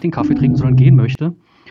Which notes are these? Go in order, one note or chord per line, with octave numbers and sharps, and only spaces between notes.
D4
B3
C#3
C#3
C3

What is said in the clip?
den Kaffee trinken, sondern gehen möchte.